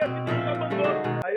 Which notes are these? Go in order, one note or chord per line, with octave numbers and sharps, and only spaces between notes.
B2 C4
A#2 F3 A#4 E5
A#2
C#3 G3 A3
D#4 F#4 G#4 C5
B2 D#3 G#3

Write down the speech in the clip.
a vida nos abandona. Aí